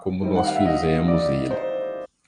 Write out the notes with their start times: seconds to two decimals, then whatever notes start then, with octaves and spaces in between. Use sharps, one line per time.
0.23 D#3 G3 C4
0.36 F#5
0.45 F5
0.56 E5
0.65 D#5
1.08 D5
1.51 C5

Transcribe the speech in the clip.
como nós fizemos ele.